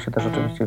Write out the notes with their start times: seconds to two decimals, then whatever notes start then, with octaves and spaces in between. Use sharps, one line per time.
0.19 E3
0.33 D3